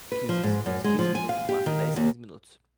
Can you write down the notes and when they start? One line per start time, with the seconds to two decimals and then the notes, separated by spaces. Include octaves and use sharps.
0.12 B4
0.29 F3
0.43 G#2
0.66 F#2
0.84 G#3
0.99 F3
1.15 G#5
1.29 F5
1.49 G4
1.66 D#3
1.96 D#2